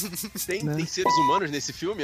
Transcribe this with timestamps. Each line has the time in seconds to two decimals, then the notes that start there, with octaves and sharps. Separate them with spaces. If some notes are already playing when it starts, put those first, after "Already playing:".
1.05 B5